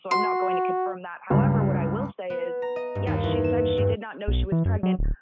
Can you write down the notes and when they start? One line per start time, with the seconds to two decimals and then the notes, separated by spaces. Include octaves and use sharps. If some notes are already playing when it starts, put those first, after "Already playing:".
0.11 F#4 C6
1.30 C#2 G2 C#3
2.30 B3
2.62 A#5
2.76 D#5
2.95 G2
3.07 D#2
3.24 E2
3.44 E7
3.78 G2
4.28 B1
4.52 E3
4.65 F#2
4.83 F#3
4.99 D1